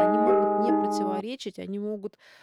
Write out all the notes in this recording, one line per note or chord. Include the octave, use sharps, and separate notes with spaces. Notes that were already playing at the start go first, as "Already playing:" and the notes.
Already playing: G#3 D#4
G4 A#4
D#4